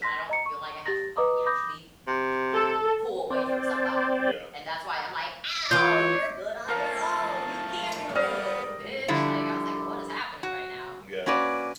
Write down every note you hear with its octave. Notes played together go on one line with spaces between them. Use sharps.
C6 A#6 B6
D#5 A#5 C#7
C#6
G4 A6 A#6
B4 D#5 A#5 D6 D#6
B5 D6 D#6 G6 A#6
C3
A4
C4 C5 D5
E3 F4 C#5 D6 G6
F3 A3 A#4 F5 A5 A#5
G3 B3 D5 D#5 F5 F6
D3 F3 G3 E4
F#4
A#3 C#4 F#4 B4 D5